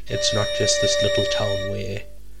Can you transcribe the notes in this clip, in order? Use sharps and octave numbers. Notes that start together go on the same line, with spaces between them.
D5 A#6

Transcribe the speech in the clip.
It's not just this little town where